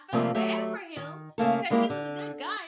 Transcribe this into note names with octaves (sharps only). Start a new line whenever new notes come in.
C3 F3 G3 A3 A#3 C4
F#3 A3 G4 E5
D#3
C#3 A3 A#3 A4
G3 G#3 A#3 E4 F#4 G4
D3